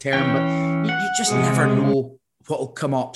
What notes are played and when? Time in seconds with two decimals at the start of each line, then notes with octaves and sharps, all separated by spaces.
0.13 E3 C#4 G5
0.89 F#5
1.28 C3 G#3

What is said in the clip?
term. But you, you just never know what will come up.